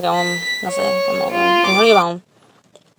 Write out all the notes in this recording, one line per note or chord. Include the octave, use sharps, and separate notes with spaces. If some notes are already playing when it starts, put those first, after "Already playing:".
B6
C#5
F4
D6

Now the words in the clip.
que un, no sé, como un, un rebound.